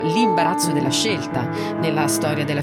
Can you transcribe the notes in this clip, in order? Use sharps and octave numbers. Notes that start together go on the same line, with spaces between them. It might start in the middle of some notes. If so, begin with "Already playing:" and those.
Already playing: A#3 D4 A4
A4
D4
E3
A2
A2
E3
G#3
A2
A2
A2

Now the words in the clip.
l'imbarazzo della scelta nella storia della